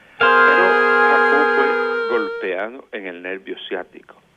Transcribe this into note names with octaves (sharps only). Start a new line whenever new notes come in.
B3 G#4 A#4 C5 F5 G#5